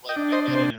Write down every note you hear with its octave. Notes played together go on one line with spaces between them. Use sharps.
D#5 G5
D4
C5 D#5
C3
C5